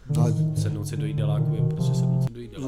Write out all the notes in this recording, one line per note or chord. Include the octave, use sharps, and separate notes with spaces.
D3
A2 D#3
D#3
G#2 D3
D3
A2
A#2 D#3
B2
C3 F3